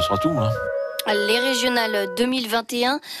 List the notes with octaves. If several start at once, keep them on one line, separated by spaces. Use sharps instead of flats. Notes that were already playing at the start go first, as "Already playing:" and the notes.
Already playing: D#5
C#5
B4
B4
C#5
C#5
B4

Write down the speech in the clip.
sera tout, hein. Les régionales 2021,